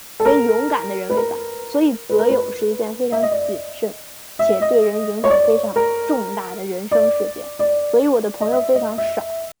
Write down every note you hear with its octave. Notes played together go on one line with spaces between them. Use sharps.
A4
A#4
B4
A#4
B4
A#4
B4
E5
D#5
D5
E5
D#5
C#5
D5
A#4
D5
D5
D#5
E5
D#5
E5